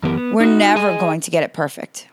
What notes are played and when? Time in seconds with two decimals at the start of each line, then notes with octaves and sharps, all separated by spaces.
0.03 F#2 E3 B3 G4 A#4
0.17 B3
0.40 D#4 F#4
0.76 G#4 D#5 G#5